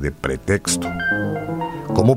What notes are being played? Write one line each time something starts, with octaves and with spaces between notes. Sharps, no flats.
F2
F5
G6
G#2
D#3
F5
E3
A#5
D3
A2